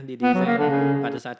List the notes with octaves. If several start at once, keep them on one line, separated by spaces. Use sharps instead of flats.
B3
F#3
A#3
D3
C#3